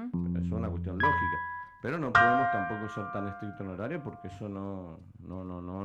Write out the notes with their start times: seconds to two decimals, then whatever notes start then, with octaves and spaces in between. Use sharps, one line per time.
0.14 F2
1.00 B5 G#6
2.15 F5 C6 D6 F6 G6 A#6